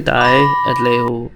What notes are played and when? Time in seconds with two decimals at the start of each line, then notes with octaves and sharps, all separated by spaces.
0.17 D6
0.21 B5
0.25 A#6